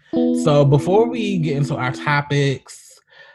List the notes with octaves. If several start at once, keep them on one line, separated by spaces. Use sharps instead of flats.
B3 E4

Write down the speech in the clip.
So before we get into our topics,